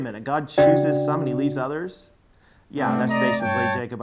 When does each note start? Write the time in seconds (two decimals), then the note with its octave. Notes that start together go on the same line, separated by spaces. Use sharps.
0.58 C#3 D4 F#4 D5 G5
2.78 C3 A3 B3 C4 D4
3.09 D5 D#5 A#5
3.41 G2 C#5 G5 A5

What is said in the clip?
minute, God chooses some and he leaves others? Yeah, that's basically Jacob